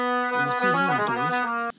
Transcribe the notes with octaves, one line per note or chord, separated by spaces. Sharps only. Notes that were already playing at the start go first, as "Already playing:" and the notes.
Already playing: B3
B3
B3
B3
C#4
B3
G#3
A#3
B3
B3
A#3